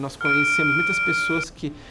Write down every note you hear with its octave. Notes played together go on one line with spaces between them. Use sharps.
F6 D7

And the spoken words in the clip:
Nós conhecemos muitas pessoas que,